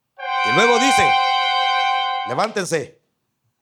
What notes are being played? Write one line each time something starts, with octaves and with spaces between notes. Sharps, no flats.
C5 F#5 G5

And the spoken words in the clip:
Y luego dice, levántense.